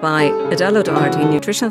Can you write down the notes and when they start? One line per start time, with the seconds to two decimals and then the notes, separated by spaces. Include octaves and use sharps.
0.19 G3 A4
0.44 C#3
0.70 G3
0.86 E4
0.96 E3 F#4
1.22 G3 A4